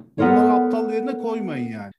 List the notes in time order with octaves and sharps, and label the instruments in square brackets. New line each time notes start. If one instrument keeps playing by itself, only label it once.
[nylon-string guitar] B3 A4 A#4 C5 C#5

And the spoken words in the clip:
Bunları aptal yerine koymayın yani.